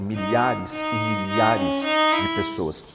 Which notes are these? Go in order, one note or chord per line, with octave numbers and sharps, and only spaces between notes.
D#4
D#4
D#4
C#4
D#4
E4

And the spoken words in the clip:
milhares e milhares de pessoas.